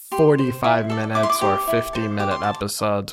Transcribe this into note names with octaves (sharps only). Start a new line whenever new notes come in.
G4 C6
C5
E4
A4 D5
E4 D6
C6
D6
G4 C5
E4
A4 C5
G4 D6
C6
A5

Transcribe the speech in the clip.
45 minutes or 50 minute episodes.